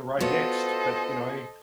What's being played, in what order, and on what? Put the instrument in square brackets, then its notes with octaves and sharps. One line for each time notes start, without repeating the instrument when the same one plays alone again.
[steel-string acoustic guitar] B3 F4 [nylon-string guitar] F#4 C#5 [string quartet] A4 D#5 [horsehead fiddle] C5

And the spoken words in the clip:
to rain next. But, you know,